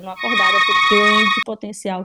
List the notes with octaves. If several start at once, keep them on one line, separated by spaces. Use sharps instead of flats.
C#6 D#6 A#6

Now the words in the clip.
não acordaram para o grande potencial